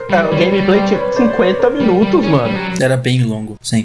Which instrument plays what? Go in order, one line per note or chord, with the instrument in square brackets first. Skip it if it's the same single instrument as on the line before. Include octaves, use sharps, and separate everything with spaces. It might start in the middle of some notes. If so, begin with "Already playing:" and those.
Already playing: [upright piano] A#4 C5
[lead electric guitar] G3
[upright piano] D5
[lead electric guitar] G3 [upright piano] B4 C#5
[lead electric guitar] G3
[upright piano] C5 D5
B4 C#5
C5 D5
C5
B4 C#5
A#4 C5
[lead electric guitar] G3
G3
C#4
G3
F#3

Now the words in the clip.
A gameplay tinha 50 minutos, mano. Era bem longo, sim.